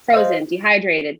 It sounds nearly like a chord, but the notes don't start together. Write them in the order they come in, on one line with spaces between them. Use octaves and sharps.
F5 D#5 C5